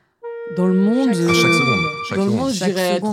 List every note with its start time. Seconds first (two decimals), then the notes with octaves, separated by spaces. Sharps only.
0.24 A#4
1.28 D6